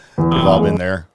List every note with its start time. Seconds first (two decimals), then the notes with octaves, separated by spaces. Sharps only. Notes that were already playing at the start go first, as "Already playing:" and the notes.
0.18 E2
0.59 G#3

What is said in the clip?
We've uh, all been there.